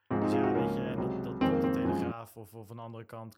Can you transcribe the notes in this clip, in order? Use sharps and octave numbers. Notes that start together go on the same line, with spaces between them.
G#2 F3 G#3 C4
C4 D#4
F4 G#4
D#4 F#4
C#2 C#3 F3 G#3 A#3 C#4
C#2 C3 F#3
F2 D#3 G#3 C4
A#3
C4
F#2 F3 G#3